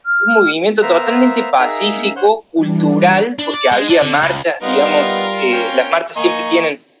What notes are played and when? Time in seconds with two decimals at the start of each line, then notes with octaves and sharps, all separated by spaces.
0.06 F6
0.82 B3 A#4 C5 E5 F5 A#5
1.59 D#4 G#4 A#4 E5 F5 A#5
2.16 C5 C#5 F#5 G6
2.54 E3 G3 D4
3.39 D4
3.54 D5
3.72 G#3
3.90 D4
4.02 D3
4.23 C#2
4.62 G3 B3 D#4 F4 A#4 F#5
5.53 C#4 G5
6.16 A#3 D#5 G#5 A#5 C#6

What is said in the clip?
Un movimiento totalmente pacífico, cultural, porque había marchas, digamos, eh, las marchas siempre tienen